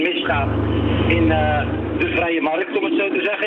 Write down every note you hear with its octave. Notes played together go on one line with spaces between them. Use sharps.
D#2 G#2